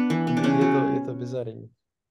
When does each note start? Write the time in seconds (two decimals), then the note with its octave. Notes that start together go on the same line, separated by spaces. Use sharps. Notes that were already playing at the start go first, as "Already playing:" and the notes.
Already playing: B3 D4
0.10 E3
0.27 B3
0.37 D4
0.44 C#3 C#4
0.61 F#3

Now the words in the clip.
Je, je to, je to bizarní.